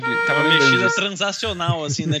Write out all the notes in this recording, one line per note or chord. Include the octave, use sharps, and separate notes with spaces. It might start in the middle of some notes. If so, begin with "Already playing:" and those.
A#4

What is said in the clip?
De, tava Uma mexida disso. transacional, assim, né?